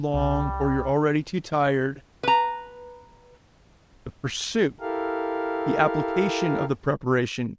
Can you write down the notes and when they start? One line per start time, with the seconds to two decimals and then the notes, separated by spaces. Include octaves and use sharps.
0.14 C2 G3
2.23 B4 A#5
4.80 E4 G4 A4 A#4 F5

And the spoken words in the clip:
long or you're already too tired, the pursuit, the application of the preparation,